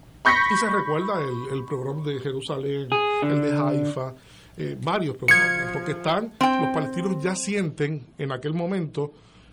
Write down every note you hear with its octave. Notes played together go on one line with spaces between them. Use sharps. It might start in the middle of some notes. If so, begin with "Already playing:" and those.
B5 C#6 G6 A#6 B6 C#7
G#4
D3
F3 G#6 C#7
C4 G5